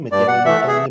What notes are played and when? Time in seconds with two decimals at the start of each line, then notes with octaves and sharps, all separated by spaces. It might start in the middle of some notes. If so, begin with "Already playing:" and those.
0.12 G2 D5
0.28 F#5
0.45 E3 A3 E5
0.68 G#4